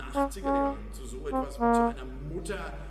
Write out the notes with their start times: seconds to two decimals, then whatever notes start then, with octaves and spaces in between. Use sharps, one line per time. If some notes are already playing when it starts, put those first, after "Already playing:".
0.15 C#4
0.44 C#4
1.32 C4
1.61 A#3